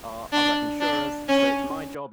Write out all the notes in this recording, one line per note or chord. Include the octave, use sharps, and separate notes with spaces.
D4
D4
C#4